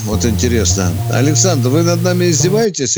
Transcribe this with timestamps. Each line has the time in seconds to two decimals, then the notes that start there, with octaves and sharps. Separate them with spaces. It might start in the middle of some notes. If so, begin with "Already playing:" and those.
0.12 F2
0.70 G2
0.98 A#2
2.40 D3